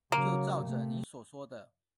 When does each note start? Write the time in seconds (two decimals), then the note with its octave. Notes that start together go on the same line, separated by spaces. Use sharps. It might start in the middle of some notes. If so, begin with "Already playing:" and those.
0.12 C#3 F#3 A#3
0.65 C3 A3